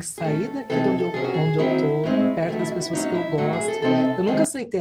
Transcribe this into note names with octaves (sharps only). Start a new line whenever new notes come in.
G#4
D#3 A3 C#4 A4
C3 E3 C4 D#4 A4
A4
A4
C3 F#3 C#4 G#4
F#4
G#4
D#3 F#3 C4 D#4 E4
A2 G#3 C4 D#4
G#4
D#3 F#3 A3 D#4 F#4
E4
F#4
E4
A2 F#3 C#4 D#4
E4
A2 F#3 A3 F#4
G#4
A4
C3 E3 C4 D#4 A4
D#3 G#3 C4 D#4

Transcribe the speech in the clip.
que sair daqui de onde eu, onde eu tô, perto das pessoas que eu gosto? Eu nunca aceitei